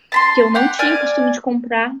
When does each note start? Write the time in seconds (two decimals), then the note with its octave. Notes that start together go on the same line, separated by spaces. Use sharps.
0.12 A5 B5 C6
0.55 G4 F#5
0.79 D5 G#5 F6